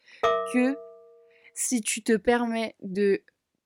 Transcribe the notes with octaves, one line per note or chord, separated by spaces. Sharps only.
A#4 E5 D6